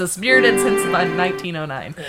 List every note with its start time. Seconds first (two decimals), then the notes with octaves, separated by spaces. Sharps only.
0.27 D3 G3 B3 D4 G4
0.78 D3 F3 A3 C4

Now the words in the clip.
a spirited since 1909.